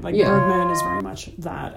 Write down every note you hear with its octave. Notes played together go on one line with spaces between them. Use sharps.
F4 C#5
D#5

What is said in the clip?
Like Yeah. Bergman is very much that.